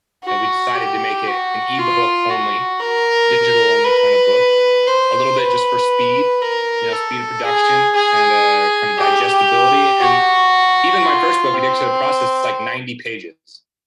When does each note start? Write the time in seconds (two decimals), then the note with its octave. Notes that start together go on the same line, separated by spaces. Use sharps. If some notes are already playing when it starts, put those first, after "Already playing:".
0.24 F#4
0.75 G4
1.27 F#4
1.78 F4
2.29 F#4
2.80 A#4
3.84 B4
4.87 C5
5.38 B4
6.41 A#4
6.92 A4
7.44 G#4
7.95 G#4
8.98 G4
10.00 F#4
11.03 F4
11.54 C4